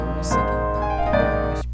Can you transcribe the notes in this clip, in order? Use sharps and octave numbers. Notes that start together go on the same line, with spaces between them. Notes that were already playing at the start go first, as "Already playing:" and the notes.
Already playing: F2 D#3
G#2 D#3 C5 C6
G#5
G5
F5
D#5
G#2 D5
D#3